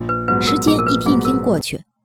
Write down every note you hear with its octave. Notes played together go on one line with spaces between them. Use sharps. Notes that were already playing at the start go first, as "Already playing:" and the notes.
Already playing: A#1
B4
G#2 F#3 B3 B4
A#4
A#1 G#4
A#4
B4
G#2 F#3 B3 G#4
A#4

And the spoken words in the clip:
时间一天一天过去，